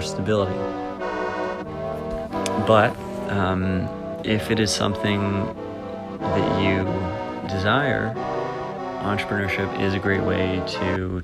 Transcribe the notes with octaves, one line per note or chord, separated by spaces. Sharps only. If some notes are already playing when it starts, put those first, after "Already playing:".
Already playing: D#2 D#3 G3
G2 F#3 B3
F#3 A3 D#4 F#4 B4
D#2 D#3 A3
G2 D#3 G3 B3 E4
E2 B2 G3
G2 E3 A3
D#2 D#3 F#3
F#3 A3 E4
G2 E3 A3 C4
D#2 D#3 A3 C4 E4
A2 F#3 B3 D#4
D#3 A3 C4
C3 D#3 G3 B3 F#4
C3 F#3 C4 F#4
E3 G3 C4 F#4
F#2 D#3 A3
B2 G3 D#4 A4 C5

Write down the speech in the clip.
stability. But um, if it is something that you desire, entrepreneurship is a great way to